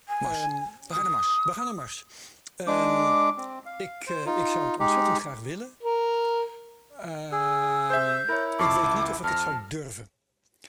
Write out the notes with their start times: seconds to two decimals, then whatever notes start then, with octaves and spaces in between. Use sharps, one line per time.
0.08 G#5
0.91 D#6
2.67 G#3 D4 D6
3.37 C4
3.66 F5
4.07 C5
4.26 D#4 F4
4.80 G#3 D#4 G4
5.83 A#4
7.32 G#4 E6
7.90 C5 E5 G6
8.29 E4 A#4 C#5
8.59 F2 A5 C#6 D6 C7
8.83 C#2
9.24 F2 A5 F6 A#6